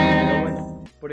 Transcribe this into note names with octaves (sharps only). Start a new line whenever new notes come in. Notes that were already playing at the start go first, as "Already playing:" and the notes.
Already playing: E2 D#3 G3 C4 D#4